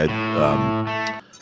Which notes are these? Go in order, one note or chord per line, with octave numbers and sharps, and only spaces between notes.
A2
A3